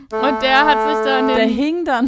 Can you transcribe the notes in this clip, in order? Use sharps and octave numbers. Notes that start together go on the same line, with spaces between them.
A3 A4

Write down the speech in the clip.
Und der hat sich dann den Der hing dann.